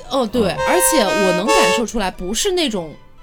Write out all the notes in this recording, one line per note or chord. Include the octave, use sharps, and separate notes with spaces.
C5 A#5
D#4
A4 C#5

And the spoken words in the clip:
哦，对，哦而且我能感受出来，不是那种